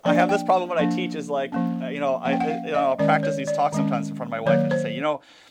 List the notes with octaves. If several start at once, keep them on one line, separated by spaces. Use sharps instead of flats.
F3 A#3 D4 D5
G5
F3 A#3 D4
F3 A#3 C#4
F3 A#3 C#4 F#5
G5
F#5
F5
D#5
D#3 G#3 C#4 D5
C#5
D5
D#3 G#3 C#4
D#3 F#3 A#3 C#5
C5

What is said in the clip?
I have this problem when I teach. Is like, uh, you know, I uh, you know, I'll practice these talks sometimes in front of my wife, and she'll say, you know,